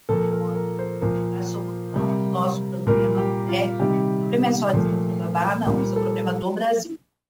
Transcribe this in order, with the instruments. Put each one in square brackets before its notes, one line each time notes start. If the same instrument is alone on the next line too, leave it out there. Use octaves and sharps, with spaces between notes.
[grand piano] A#2 F3 A#3 A4
A#4
A#4
C5
A#2 F3 A#3
C3 G3 A#3
A#2 G3 A#3 A#4
G4
F4
C3 D#3 G3 G4
A#2 F3 A3
A#2 G3 A#3
A4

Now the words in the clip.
enorme para a solução do nosso problema, né, problema é só de São João da Barra, não, esse é o problema do Brasil.